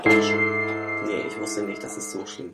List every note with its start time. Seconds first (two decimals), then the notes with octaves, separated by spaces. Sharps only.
0.06 G#2 E4 A4 C7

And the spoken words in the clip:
doch schon. Nee, ich wusste nicht, dass es so schlimm